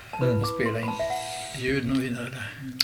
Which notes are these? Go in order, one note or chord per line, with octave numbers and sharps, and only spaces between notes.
A5
E4 B4 B5
D6
C6
B5
A5
E5
F#5